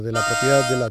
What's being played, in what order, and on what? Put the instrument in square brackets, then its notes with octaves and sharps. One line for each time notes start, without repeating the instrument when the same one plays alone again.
[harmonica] D#4 D#5 F5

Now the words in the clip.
de la propiedad de la